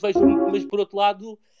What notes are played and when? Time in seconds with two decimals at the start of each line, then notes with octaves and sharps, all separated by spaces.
0.15 F4
0.19 G4
0.23 C#4
0.26 E4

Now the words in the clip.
vejo, mas por outro lado,